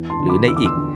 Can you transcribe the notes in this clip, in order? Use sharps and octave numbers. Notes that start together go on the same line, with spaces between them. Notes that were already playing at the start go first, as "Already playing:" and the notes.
Already playing: E2
A5 C6
D3 F3
B5 D6
E2 E6
D6
C6 E6
D3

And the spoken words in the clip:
หรือในอีก